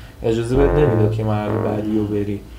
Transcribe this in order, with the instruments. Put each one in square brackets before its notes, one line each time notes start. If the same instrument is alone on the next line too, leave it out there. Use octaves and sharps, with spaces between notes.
[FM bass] G1 [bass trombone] F2
[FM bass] A2
[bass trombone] F#1